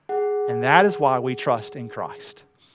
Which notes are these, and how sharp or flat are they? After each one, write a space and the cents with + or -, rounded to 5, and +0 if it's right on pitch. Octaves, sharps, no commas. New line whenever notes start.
G#4 +0 F#5 +10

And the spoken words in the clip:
And that is why we trust in Christ,